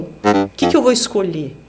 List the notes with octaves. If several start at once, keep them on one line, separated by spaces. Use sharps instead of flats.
G#2
G2
F2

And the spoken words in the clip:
O que, que eu vou escolher?